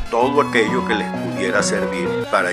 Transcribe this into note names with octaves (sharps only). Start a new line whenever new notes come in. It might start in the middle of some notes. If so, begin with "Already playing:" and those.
B2 B5
C#6
F#3 B5
G#5
B2 D#5
C#5
B4
F#3 C#5
B4
B2 A#4